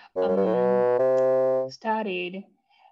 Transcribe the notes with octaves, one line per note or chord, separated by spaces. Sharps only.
F#2
F#2
G2
A2
B2
C3